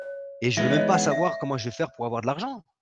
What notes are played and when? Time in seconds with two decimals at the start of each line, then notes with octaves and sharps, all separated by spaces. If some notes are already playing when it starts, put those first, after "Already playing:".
Already playing: C#5
0.57 E3 G#3 B3 D#4 E5
0.70 C#5
0.75 D#5
0.94 F#5
1.11 E5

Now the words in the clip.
Et je veux même pas savoir comment je vais faire pour avoir de l'argent.